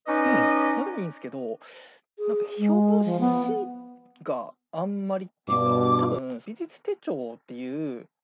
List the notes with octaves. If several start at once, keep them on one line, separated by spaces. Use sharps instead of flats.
C#4 D#4 B4 D5 D#5
G#4
G#3
F3
B3
G2 B2 D6